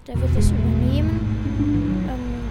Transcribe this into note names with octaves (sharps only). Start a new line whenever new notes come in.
E2 B2
G#3
E2 B2 A3
G#2
G#2 C#4
D4
E3
F#3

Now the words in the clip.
der wird das übernehmen. Ähm,